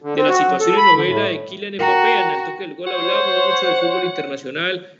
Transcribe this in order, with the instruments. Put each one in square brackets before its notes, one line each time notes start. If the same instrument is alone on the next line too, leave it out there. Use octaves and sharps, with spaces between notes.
[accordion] D3
C4
F#4
F#3
A4
B5
D3
A2
[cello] F#4 [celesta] A#4 G5 A#5
[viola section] C5 C#5 [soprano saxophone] F#5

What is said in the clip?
de la situación en novela de Kylian Mbappé? En el toque del gol hablamos mucho del fútbol internacional.